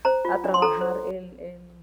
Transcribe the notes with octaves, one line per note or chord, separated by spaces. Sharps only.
C5 A#5
F4
D4
C6
A4 A#5
C5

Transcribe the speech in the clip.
a trabajar el, el,